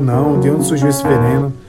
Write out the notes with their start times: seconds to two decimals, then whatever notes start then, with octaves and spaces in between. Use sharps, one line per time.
0.12 D#2
0.35 F#3
0.59 C#3
0.82 C#4
1.05 D#2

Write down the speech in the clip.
não, de onde surgiu esse veneno,